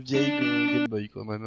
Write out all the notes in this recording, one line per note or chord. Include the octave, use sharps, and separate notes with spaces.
D4
D4
D4